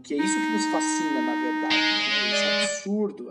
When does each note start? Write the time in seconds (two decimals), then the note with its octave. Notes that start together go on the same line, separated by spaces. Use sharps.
0.19 D#4
1.71 G#3
2.32 D5